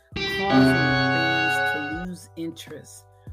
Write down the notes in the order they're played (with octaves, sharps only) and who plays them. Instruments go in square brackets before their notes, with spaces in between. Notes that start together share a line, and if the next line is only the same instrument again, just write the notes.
[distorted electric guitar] G4
[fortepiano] C3 [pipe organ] G#4 F#5 [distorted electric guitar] C#5